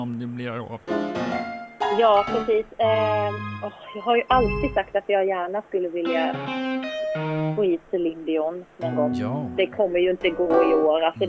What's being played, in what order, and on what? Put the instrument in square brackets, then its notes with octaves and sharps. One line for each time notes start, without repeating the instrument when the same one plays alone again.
[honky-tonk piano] F3 G#3 D4 E4 F4
F#1 B1 F3
F5 C7
G#4 F5 G#5 A#5 B5 G#6
D#6 E6 C#7 F7
D2 A3
[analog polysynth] G#2 C6 D#6 G#6
C6
G1 C2 G#4 C6 E7
[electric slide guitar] C4
C#3
C4
D#5
D#3
[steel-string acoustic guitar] B2
G2
[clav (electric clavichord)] C#4 F#4 G4 [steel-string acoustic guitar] D#4 E4